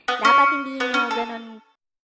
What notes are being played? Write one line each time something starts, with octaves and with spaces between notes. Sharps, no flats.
B3
C#4
B3
C#4
A4